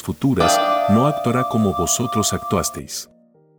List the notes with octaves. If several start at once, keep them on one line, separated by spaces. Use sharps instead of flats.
D4 E5 F5 G5 D6 D#6